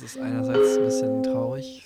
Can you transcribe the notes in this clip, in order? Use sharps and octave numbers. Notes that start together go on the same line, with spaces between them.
C4
G#4